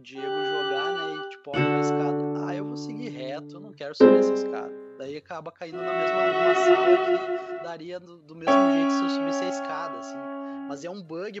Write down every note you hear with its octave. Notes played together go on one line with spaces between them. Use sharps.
G4 F#6
D3 F#4 A4 F#5
G3 G#3 C4 C5
F#4 E5
C#4 C#5 E5 G5